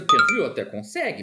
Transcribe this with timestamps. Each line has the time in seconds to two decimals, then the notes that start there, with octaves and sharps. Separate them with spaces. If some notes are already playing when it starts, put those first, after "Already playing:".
0.09 D#6
0.19 F6
0.29 D7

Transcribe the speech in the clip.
por 500 mil? Até consegue,